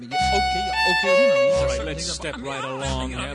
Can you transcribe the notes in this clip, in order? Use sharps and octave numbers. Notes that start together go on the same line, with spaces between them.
F#5
A5
C#5